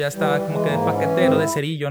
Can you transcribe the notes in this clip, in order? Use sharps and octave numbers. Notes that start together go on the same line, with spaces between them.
E3 G3
G3
E3
G#3
G#2 A#3
E4
E3 C#4
G#2 C4
E4